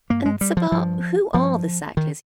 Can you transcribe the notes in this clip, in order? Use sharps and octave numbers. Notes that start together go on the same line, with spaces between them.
G2 A#3
G#3
G3
F3
G2 F3
G2 F3
D#3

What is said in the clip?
And Sabah, who are the Sacklers?